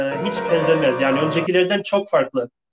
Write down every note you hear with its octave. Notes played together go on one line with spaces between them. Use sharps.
C#3 F#3 A3 A#4
B4
A#4 C5
D5
C#5
C5 D5
A#2 F#3 A3 C#5 D#5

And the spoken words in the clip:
hiç benzemez. Yani öncekilerden çok farklı.